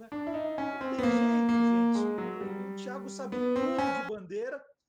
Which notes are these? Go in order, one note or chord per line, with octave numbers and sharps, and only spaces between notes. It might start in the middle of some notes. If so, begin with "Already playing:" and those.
D4
E4
D#4
C#4
C4
B3
A#3
A#3
G#3
F#3
G3
B3
C4
C#4